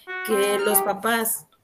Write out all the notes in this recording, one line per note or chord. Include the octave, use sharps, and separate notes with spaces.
F#4
C4
C4
D#4 F6
G4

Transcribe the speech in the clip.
que los papás